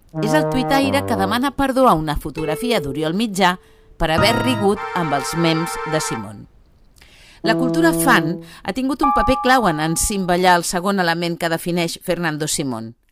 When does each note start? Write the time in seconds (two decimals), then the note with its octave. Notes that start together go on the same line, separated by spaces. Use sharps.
0.15 D#3
0.81 G2
2.38 A4
4.18 A2 C3 D#3 E4 D#5 A#5 D#6 F6
4.76 A4 A#4 G5 A5 C6 D6
7.44 E3
9.03 G#5 D6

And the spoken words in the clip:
És el tuitaire que demana perdó a una fotografia d'Oriol Mitjà per haver rigut amb els mems de Simon. La cultura fan ha tingut un paper clau en encimballar el segon element que defineix Fernando Simón,